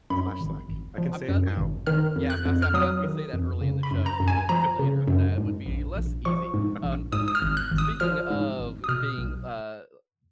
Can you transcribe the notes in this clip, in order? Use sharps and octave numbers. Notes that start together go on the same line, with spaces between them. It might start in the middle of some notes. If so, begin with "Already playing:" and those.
F#2 B5
G#1
G#1
F3
F#2
G#1
D#3 F6
F2
F#6
F2
F6
F#3 D#6
D#3
F2
C#3
B5
F#2
A#5
F#2
G#5
F3 A#5
C#3
F#2
G#2
A#1
A#1
F3 C#6
G#2
A#1
G#2 D#6
D#6
F6
G#1
F#6
G#1
D#6
F3 F6
G#2
G#1
D#6
B2 F6
B1